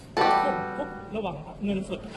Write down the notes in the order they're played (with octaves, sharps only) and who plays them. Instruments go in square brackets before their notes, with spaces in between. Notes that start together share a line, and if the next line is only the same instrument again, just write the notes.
[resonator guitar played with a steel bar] G3 F#4 B4 [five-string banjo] G4 A4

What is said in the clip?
พวกพวกระหว่างเงินสด